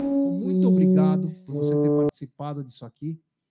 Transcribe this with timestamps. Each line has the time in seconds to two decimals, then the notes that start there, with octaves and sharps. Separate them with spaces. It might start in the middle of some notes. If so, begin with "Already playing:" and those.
Already playing: C#4
0.43 F#3
1.52 D3